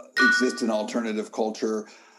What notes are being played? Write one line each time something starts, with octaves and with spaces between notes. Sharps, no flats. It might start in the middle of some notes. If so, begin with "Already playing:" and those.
D6 F#6 A#6